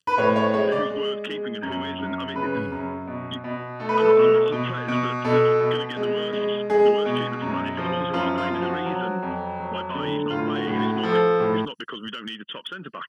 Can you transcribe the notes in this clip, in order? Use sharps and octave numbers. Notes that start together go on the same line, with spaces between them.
B4
A2 C#5
C#5
G#3 C#5
D5
G#3
G#3
F#2
F#2
C#3 B4
F#2
B2
B2
A3 A4
B4
A4
B2
B2
B2
B2 A4
B2
G#3
G#3
G#3 G#4
B2
F#2
F3
F#2 F4
F4
F3
F#4
F#3
F2
F#3
D3
A2 F4
F#4
A2
F#4
F3 A4
A2